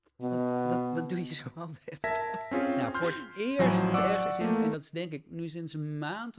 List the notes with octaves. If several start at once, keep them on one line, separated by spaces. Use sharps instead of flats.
B2 B3
A#4 E5 A5 G#6 A#6 B6
C4 C#4 F4 G#4
C6 F6 G6
A1 F3 F#3 E4 C5 G#5
D5 F#5 C#6 D6 E6
A3 A#3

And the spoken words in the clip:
Wat, wat, wat doe je zo al de hele dag? Nou, voor het eerst echt zin, en dat is denk ik nu sinds een maand